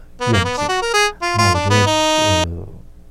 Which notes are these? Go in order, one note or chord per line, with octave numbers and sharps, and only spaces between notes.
B3
A#3
B3
D4
F#4
A#4
G#4
F4
F4
D4
B3
D#4